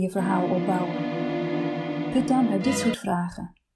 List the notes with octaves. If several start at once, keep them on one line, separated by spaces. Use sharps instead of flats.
D#3 E3 B3 D4 F4
F#2 D#3 G#3 B4 D#5 F5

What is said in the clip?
je verhaal opbouwen. Put dan uit dit soort vragen.